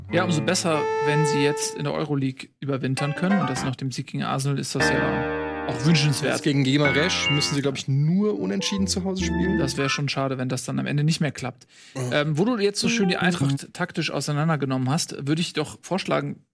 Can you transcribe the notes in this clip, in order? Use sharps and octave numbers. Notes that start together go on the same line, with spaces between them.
A2
A4
C#5 G5 B6 E7
D4
B4 C5 F5 F#5 G6 A#6
F#5 A5 D6 D#6
C2 F2 G5
D#2 D4 A#4 D#5 G6 A6
F2 F#6 C#7
C#7 F7
D4
B4 A5 C6
F2
G3
D#2 F3 E4 A5 A6
C6 D#6 E6 F#6 A6
A#3
G4
F3
C#3